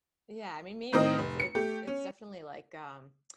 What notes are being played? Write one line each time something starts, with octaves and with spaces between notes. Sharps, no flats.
A2 D#3 C4 A#4 D#5 D#6
F1
C#7
A3 G4
C#4